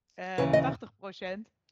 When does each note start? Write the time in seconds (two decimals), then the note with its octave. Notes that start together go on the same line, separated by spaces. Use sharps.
0.38 D#2 C#3 E3 B4
0.53 D#5